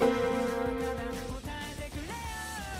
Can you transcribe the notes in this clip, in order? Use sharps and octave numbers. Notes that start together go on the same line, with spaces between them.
A#3 C4 B4